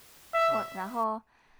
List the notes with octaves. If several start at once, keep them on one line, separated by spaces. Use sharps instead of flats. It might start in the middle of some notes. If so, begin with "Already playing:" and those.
E5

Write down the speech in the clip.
或然后，